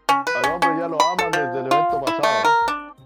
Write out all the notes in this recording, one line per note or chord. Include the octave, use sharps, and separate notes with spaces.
C#4
B4
C#4
C#4
B5
A4
F3
F4
E4
A3
A#4
D4